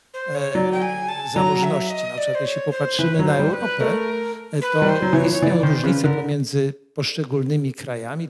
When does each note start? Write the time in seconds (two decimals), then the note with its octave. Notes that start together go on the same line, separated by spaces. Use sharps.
0.14 C5
0.35 C#5
0.54 F#3 D5
0.72 G5
0.82 G#5
1.08 A5
1.36 F#3 A#5
1.63 E5
1.90 D#5
2.18 D5
2.35 C5
2.45 C#5
2.71 C5
2.99 E3 B4
3.14 F#3 C#5
3.25 C5
3.39 G3
3.53 B4
3.80 A3 A#4
4.61 B4
4.82 G3
4.88 C5
5.02 F#3
5.13 E3 C#5
5.22 F3
5.31 C#5
5.42 E3 D5
5.63 D#3 C5
5.84 C#3 B4
6.04 D3 A#4